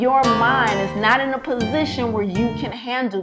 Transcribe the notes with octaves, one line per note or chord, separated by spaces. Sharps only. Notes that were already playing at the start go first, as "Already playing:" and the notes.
D#2 C3 A#3
C5 B5
F#2 A2 F3 G5
F1 D2 A3 A#4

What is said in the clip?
your mind is not in a position where you can handle